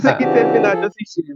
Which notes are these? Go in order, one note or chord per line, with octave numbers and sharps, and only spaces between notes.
C#3 E3 C4 D4 F#4 G4
F3 G#4 A4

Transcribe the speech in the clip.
consegui terminar de assistir.